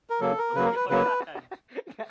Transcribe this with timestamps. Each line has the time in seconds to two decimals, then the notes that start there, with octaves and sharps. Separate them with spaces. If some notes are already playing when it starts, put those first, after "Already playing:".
0.10 A#4
0.21 C#3 F#3 A#3 A4
0.38 A#4
0.54 C#3 F#3 A#3 B4
0.65 A#4
0.76 B4
0.89 C#3 F#3 A#3 B4